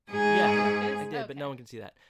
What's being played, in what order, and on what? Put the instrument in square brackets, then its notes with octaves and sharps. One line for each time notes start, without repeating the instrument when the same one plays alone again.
[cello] G#2 G#4